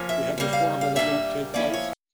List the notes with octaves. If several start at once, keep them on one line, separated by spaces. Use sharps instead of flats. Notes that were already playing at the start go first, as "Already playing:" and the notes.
Already playing: F3 A#3 C#4
E5
C#3 G3 A#3
F5
F5
A#2 G3 A#3 D4 E5
F3 A#3 C#4 E4 D5
C#5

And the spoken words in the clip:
we had this horrible event take place